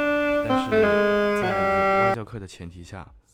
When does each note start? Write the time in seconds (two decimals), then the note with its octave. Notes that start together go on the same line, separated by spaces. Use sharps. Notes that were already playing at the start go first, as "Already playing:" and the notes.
Already playing: D4
0.49 C4
0.72 A3
0.83 G#3
1.43 F#3
1.51 G3